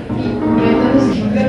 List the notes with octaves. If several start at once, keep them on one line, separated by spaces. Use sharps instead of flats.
G#2
G#3
D#4
C3
C4
C3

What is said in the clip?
y complementando ese ejemplo,